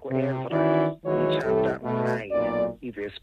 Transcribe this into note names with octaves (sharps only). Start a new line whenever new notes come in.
C3
D#3 E3 C#4 E4 F#4 D5
D#3 E3 F#3 G#3 F#4 C#5
C2 A2 E3 A3 G4 A4
B2 A3
B1 A#2 D5